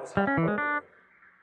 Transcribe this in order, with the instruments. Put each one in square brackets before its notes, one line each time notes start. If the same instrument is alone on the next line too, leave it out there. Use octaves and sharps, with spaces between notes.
[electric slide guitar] G3
C#4
E3
G#3
D4